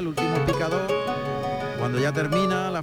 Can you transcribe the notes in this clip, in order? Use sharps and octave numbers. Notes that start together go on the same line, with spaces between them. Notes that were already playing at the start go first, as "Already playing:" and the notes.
B3 A4
C#3
C#5
C#3 B4
G#3
G#3 C#5
B3
C#3
B3
G#3
G#3
C#3
G#3
C#3 D5
C#3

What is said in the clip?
el último picador. Cuando ya termina la